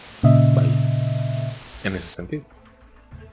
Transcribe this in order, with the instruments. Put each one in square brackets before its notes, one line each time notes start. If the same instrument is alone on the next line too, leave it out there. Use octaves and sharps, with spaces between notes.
[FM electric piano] A#2 C#3 D#5 E5